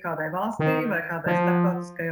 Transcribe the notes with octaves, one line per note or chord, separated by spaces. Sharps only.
D#3
F3